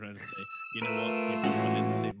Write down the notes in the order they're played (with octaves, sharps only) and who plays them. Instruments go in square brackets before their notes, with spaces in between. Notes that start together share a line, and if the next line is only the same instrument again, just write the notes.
[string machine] E6
[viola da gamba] A3 F4 [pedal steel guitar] A#4 B4
[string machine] A2 [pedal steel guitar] E3 F#4 [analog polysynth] G#3 C#4